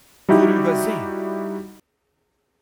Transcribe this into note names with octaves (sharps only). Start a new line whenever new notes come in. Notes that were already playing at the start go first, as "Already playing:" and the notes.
G3 D#4 E4 F#4 G4